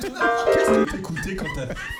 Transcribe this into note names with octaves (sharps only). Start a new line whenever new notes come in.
A#4 F5 C6 D6 F6 G6
G4 A#4 C5 D#5 E5
D2 G4 C5 D#6